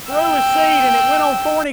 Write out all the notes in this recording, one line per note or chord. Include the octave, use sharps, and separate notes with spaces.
G5 E6